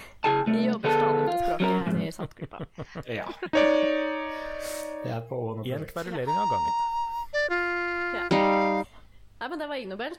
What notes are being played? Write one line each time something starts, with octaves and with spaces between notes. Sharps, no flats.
C#3 E4 G#4 G#5 A5
C2 A3
D3 B3 G#4 A4 A5
F4
F#3 C#4 A#4
F2 G#2
D#4 C#5 D5
A#5
D5
F4
G3 D#4 F5